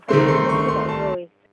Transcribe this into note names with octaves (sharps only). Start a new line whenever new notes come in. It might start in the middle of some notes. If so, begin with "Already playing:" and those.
D#3 A3 C4 C6
C6
C#6
C6
A5